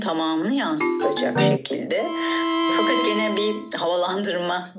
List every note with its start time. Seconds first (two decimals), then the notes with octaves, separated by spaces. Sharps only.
0.80 C4 D#4 F4 G4
1.00 A4 G5 C6
1.17 B3
1.35 D3 F3 A3 C#4 G4 D5
2.04 E4 C6